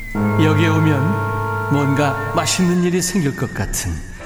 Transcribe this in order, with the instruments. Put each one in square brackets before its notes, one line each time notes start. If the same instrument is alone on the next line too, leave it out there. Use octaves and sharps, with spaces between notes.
[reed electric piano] G#2 [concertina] A3 A#4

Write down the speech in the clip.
여기에 오면 뭔가 맛있는 일이 생길 것 같은